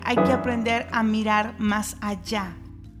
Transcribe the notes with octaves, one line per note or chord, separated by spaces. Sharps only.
F#2 E3 D4 B4 E5 D#6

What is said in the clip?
Hay que aprender a mirar más allá.